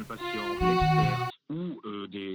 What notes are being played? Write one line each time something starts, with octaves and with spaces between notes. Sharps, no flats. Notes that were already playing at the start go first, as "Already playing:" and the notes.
Already playing: C#3
F4
F3 F#4
D#3
B2